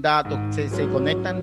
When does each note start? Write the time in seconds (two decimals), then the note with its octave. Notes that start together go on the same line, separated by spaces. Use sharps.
0.25 G#2 D#3
0.71 E3 F#3 G#3 C#4
1.17 F#3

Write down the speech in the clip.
datos se, se conectan